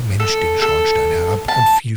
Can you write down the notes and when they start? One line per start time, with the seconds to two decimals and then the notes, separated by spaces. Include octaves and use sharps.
0.20 A4
0.62 A4
1.48 A5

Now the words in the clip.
Mensch den Schornstein herab und fiel